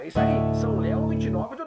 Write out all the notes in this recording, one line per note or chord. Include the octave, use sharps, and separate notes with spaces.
D2 A2 A3 D#5 E5 F#5